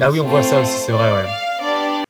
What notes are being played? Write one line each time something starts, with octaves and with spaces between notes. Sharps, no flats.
A3 C4 F4 A4 C5
D5
F5
B3 D4 G4 D5